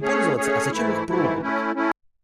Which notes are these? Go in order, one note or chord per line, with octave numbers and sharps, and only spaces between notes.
A3 C#4 G#4 C#5
A3 C#4 G#4 C#5
G#2 E3 A3 E4
G#2 E3 A3 E4
A3 C#4 E4
A3 C#4 E4